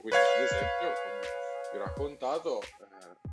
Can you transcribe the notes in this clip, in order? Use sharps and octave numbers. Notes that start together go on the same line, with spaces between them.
B4 C#5 F5 G#6